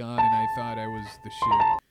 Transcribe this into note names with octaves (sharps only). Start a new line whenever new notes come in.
A5
C6
A#5
A5